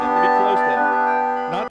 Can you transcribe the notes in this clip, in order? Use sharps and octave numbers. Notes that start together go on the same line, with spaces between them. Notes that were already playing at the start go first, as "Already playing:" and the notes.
Already playing: B3 D4 G4
A5
E5
D5
B3 D4 G4 B4
E5
G5
B5